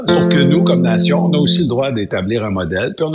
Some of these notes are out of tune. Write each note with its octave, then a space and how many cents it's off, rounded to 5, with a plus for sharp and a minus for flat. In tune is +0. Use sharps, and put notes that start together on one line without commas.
F3 +0 A3 -15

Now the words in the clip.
Sauf que nous, comme nation, on a aussi le droit d'établir un modèle, puis on